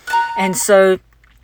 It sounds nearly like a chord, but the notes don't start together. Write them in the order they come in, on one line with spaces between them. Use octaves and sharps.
F#6 A5 A#5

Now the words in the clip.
And so